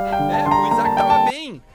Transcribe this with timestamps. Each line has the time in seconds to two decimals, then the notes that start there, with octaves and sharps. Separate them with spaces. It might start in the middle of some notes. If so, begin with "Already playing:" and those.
Already playing: G3 F5
0.12 G5
0.19 D3
0.33 A5
0.46 D3 C6
0.51 A#5
0.71 A#3 A#5
0.85 A5
0.97 G3 G5
1.10 A5